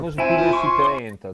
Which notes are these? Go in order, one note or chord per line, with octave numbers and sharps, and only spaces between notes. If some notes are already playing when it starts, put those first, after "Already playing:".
C4 E4 G#5
F3
C6 C#6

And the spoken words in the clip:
fosse più verso i 30.